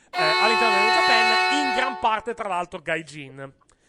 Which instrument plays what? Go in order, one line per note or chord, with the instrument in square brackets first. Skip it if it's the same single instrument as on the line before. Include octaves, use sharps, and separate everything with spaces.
[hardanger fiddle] F#4 A4